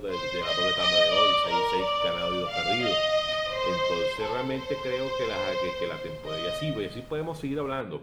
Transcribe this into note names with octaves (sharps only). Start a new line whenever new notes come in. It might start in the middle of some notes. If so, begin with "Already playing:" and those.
C5
D#5
D#5
D5
A#4
D5
D5
F5
D#5
C5
A4
C5
D#5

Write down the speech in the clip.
de, la doble tanda de hoy, 6, 6 ganados y 2 perdidos. Entonces realmente creo que la, que, la temporada, y así, pues, así podemos seguir hablando,